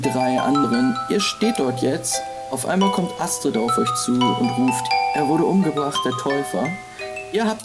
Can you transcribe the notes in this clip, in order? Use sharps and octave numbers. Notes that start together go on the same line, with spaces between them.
C5 E5 G5 A5
G5
C6
E6
C5 E5 G5 F#6
E6
D#6
C5 E5 G5
C5 E5 G5
B4 F#5 B5
B4 F#5
E6
D#6
B4 F#5 B5
G5
A5
B4 F#5 G5
A5
G4 D#5 F#5
D#6
C6
D#6
G4 D#5 F#5 A6
C7
G4 D#5 F#5 D#7
E7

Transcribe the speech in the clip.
drei anderen. Ihr steht dort jetzt auf einmal kommt Astrid auf euch zu und ruft, er wurde umgebracht, der Täufer. Ihr habt